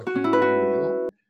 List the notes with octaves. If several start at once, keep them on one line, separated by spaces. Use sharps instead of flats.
F#4
C#4
E4
B4
F#4